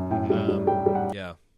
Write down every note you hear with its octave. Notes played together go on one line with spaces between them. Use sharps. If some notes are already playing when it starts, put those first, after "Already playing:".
Already playing: F#2
A2 G5
G3
G3
G3 G5
G3
F#5